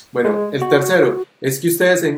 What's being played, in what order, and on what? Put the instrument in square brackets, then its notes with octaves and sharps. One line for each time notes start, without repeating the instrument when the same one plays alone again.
[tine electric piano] G#3
F#4